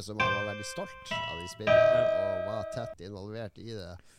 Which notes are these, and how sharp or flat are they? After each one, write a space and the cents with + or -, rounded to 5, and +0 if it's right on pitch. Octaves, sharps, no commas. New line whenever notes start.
C5 +0 G5 -10 D6 +0
E5 +15 B5 -15
E4 -40 D#5 -20 G5 +0